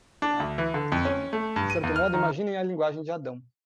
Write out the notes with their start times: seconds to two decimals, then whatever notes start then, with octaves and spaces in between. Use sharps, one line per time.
0.22 D4
0.40 D2
0.58 E3
0.74 D3
0.92 F2
1.05 C#4
1.33 A3
1.56 G2
1.70 D#7
1.83 E2
1.96 F6
2.14 D#3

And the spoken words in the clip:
tá? Né? De certo modo, imaginem a linguagem de Adão,